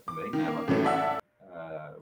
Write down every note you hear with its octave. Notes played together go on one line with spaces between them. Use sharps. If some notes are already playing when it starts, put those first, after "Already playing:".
D6
D#3
A#3
A2 E3 F#3 A3
A4 D5 E5 F#5 E6